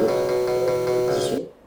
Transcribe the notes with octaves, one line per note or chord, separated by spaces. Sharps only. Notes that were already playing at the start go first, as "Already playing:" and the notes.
Already playing: C#2 F#3
B2
B2
B2
B2
B2
C#2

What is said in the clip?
autres. Euh, 10 sons,